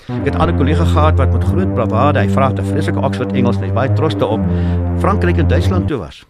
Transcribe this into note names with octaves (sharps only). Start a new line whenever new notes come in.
B2
G2
F2
G2
G#2
G2
F2
G2